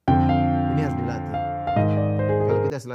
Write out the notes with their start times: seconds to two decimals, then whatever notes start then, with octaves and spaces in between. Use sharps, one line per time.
0.08 F2 D3 G5
0.29 F5
1.34 F5
1.67 F5
1.76 G#2 D#3 D#5
1.97 D5
2.19 C5
2.29 G#4
2.40 G#4
2.50 A#4